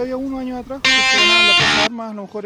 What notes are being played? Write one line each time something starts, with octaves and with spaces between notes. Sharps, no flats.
C4
F4
D2